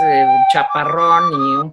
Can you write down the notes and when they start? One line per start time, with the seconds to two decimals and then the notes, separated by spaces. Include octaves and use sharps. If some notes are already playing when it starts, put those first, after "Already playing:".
Already playing: G5
0.55 G#5
0.69 D6
0.82 D6
0.97 D6
1.33 D6
1.38 D#6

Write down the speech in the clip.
eh, chaparrón y un